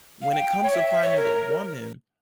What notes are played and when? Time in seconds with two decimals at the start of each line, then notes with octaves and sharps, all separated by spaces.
0.22 F5
0.31 G5
0.52 G5
0.63 C#5
0.73 E5
0.87 E5
1.02 C#5
1.16 A#4